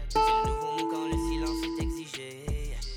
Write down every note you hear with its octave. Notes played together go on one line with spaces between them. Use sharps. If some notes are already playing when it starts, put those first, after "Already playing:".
A4
E4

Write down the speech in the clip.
C'est le nouveau mot quand le silence est exigé.